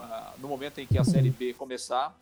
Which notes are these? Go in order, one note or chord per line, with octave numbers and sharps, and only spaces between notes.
F2
B2
E3
C3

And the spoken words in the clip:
no momento em que a Série B começar.